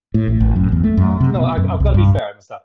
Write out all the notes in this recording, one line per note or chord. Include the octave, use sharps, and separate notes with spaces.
A2
A1
A1
F#2
E2
A3
F#2
C3
B2
F#2
C2
G2